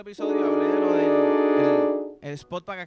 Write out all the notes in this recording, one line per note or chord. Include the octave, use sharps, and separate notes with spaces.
D4 D#4 F#4 G#4 A4 D5